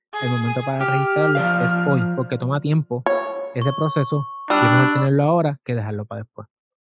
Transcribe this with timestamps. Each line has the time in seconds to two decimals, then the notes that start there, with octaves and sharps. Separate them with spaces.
0.14 G#4
0.81 G4 F6
1.35 F3 D5 F5
3.06 C#5
3.62 C#6
4.50 G3 D4 B5 E6 F#6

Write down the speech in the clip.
el momento para registrarlo es hoy, porque toma tiempo ese proceso y es mejor tenerlo ahora que dejarlo para después.